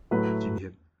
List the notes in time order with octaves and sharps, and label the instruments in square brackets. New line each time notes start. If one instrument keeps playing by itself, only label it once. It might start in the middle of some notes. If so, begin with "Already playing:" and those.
[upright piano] A2 F#3 A3 E4 B4